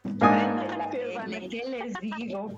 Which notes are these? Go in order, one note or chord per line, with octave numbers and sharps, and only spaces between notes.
G#2 A#3 D4 D#4 G#5 D#6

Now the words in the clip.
prende la tele. ¿Qué les digo?